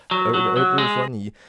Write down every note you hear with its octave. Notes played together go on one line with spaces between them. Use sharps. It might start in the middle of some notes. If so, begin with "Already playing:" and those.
F#3
F#3
F#3
G#3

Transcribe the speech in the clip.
而而不是说你